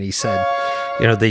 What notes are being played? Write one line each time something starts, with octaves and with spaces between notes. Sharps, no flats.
C#5 F5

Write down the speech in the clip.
he said, You know, they